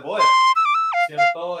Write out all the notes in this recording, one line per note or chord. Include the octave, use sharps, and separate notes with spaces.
C6
E6
D6
E6
F5
F5